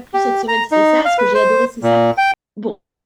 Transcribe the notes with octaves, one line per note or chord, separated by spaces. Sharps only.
G4
A#5
D#4
F5
B4
C5
A#2
G5